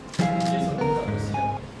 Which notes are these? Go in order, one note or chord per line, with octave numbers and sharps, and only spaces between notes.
F3 G3 E4 G#4 E5 F5
B3 A#4
G#2
G#5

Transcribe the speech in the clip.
y eso nunca fue cierto.